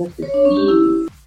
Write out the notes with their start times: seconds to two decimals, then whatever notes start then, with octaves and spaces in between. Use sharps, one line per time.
0.22 C#5
0.34 D4
0.45 C#4
0.57 G4
0.68 E4